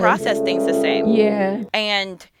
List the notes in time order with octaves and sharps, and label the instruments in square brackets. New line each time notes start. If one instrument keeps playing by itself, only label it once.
[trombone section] C#2 C#3 G3 A3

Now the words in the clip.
process things the same yeah, and